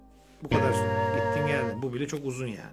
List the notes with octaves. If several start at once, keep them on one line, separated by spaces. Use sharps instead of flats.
G2 A#2 A#3 C#5 A#5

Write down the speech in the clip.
Bu kadar sürer. Gittin geldin. Bu bile çok uzun yani.